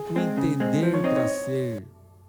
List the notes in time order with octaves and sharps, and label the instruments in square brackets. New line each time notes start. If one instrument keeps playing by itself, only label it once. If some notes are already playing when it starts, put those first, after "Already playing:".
Already playing: [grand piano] G#4
[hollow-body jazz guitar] G#3 C4
C#3
G#3 C4
[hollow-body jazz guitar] F3 [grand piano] C5
[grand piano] C#5
[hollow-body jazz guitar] C4 D#4 [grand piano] C#5
[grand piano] C#5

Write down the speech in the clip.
com entender para ser.